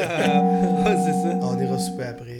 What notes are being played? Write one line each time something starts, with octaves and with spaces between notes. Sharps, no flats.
F#3 G3 B3 C#4 A#4 F#5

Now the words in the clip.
Ouais, c'est ça. Ah, On ira souper après.